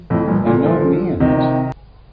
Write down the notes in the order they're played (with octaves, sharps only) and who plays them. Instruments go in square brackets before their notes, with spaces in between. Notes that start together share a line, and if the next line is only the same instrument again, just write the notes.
[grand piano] F2 A2
G2 A#2
A#2 D3
D3 F3
C3 D#3